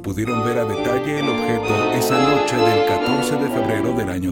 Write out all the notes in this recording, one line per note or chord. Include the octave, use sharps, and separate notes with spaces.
D4 F#4 A4 D#6
D4 G4 D6
A#3 D4 F4 A4 D6
A3 C4 D#4 F#4 A4 D#6
D4 F4 G#4 E6
D4 F4 A4 E6
B3 D4 F#4 F6
C#4 E4 G4